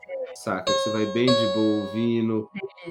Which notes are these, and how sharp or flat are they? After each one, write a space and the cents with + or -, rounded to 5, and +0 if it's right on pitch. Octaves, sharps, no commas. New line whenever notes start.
C#5 -45
C#5 -5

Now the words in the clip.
Saca? Que você vai bem de boa ouvindo.